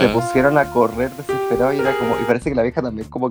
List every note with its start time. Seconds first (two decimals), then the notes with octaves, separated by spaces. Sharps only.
0.18 F4
1.29 G4
1.79 A#4
1.85 G#4
2.03 A#4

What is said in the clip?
se pusieron a correr desesperados y era como, y parece que la vieja también como